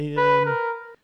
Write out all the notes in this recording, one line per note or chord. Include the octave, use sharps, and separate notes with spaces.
B4
A#4